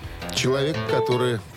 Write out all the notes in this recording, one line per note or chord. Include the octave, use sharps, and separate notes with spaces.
F2
C3
A2
A4
C#5